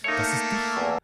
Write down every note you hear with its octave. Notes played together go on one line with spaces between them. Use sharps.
A3 A#3 D#4 C#5
E2